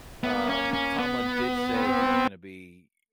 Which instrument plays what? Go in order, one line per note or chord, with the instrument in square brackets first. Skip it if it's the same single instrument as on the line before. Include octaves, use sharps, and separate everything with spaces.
[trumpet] A#3 [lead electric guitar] B3
[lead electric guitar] C#4
C#4
B3
[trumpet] C4